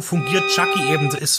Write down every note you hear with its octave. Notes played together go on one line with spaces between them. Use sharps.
G4 D#6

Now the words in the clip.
fungiert Chucky eben, ist